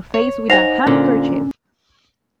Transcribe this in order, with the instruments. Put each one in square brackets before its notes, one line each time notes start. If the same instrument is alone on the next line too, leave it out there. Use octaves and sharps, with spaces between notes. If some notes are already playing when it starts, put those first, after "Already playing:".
[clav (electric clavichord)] C#5
[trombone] D#4 [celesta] C5 A#6 F7 [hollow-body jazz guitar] F5 F#5 G#5
[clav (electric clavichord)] A#2 D3 [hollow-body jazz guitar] C#4 [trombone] F4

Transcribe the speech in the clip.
face with a handkerchief.